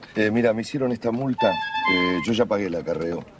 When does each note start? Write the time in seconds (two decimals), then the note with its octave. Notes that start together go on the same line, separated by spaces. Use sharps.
1.38 A5
1.50 A5
1.61 G#6
1.73 A5
1.84 C6